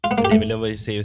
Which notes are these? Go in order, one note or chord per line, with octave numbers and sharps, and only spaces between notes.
F4
B3
A#3
G4
A3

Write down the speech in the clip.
det vill jag väl se